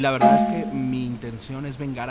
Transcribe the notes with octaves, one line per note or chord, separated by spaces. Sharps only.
G#3 A3 F#4 D#5 F5 G#5